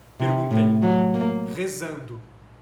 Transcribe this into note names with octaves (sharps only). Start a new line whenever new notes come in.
C3
A2
F#3
A#3